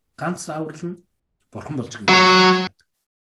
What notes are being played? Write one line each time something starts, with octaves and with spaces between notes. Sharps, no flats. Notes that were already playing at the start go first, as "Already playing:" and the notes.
F#3 C#5